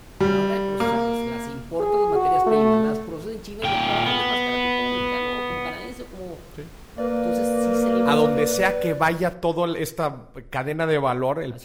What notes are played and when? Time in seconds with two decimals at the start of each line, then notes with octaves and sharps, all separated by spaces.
0.20 G3
0.80 A#3
1.79 G#4
2.15 F#4
2.46 A3
3.64 A#2 G5
4.06 B3
6.98 A#3 B4 D5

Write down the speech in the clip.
a la hora de procesarlas, las importan las materias primas, las procesas en China y ya te la van a vender más cara a ti como mexicano o como canadiense o como... Sí. Entonces sí salimos A donde afectados. sea que vaya toda esta cadena de valor, el Así es.